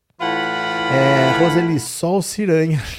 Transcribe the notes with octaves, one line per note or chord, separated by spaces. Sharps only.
A2 E3 F4 F#5 B5